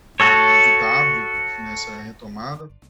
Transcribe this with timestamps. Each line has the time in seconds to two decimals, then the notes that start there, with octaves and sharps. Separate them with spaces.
0.20 F#4 A4 C#5